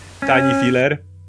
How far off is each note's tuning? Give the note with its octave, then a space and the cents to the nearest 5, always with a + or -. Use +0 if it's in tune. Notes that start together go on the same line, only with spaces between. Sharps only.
C#4 -20